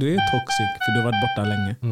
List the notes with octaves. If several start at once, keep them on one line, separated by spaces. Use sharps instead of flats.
G5
G5
F#5
G5
F#5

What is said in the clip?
du är toxic för du har varit borta länge.